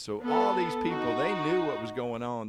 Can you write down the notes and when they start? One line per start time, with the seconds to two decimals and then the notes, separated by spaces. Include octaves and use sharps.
0.22 B3 A4
0.88 D#4 F#4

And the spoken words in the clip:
So all these people, they knew what was going on.